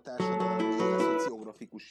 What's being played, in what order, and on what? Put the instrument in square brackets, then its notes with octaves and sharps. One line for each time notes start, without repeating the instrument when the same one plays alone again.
[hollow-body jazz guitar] F#3 [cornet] A4
[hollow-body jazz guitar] F#3
E4
[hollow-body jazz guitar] F#3 [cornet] B4
[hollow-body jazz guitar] E4